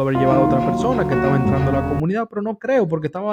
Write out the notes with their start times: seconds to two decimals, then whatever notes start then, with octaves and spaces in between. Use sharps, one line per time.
0.15 C#2 F4
0.30 D#3
0.47 D#2
0.63 F#3
0.80 D2
0.95 F#3
1.12 D#2 F#4
1.28 F#3
1.44 E1
1.60 C#3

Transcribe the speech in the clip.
haber llevado otra persona que estaba entrando a la comunidad, pero no creo porque estaba